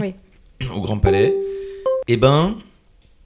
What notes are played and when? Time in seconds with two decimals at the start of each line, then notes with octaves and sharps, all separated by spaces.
1.07 G4
1.86 C5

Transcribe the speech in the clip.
Oui. au Grand Palais. Eh ben,